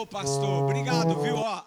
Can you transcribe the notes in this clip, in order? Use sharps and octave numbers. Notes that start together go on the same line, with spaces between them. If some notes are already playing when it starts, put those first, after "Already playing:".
C#3
E3
E3
D3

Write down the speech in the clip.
oh, pastor, obrigado, viu? Ó,